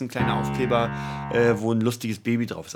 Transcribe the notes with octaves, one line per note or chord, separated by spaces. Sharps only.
C#2